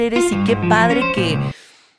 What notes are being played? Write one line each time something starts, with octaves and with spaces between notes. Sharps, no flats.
F4
G2
G#2
F3
F3
C#4
C5
A#2
C#2